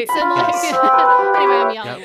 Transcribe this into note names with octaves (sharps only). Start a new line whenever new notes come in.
B5
F4
F4
D5
C4
B4
B4
G4
G4
C#5
E5